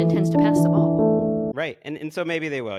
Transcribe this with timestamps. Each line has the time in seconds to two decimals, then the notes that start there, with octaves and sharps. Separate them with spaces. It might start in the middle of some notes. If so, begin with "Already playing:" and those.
Already playing: E3 A3 A4
0.14 E3
0.35 D4
0.56 E3
0.77 E3
0.99 A3
1.19 A3